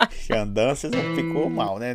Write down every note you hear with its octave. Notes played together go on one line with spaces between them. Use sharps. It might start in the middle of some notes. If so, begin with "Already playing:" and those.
E3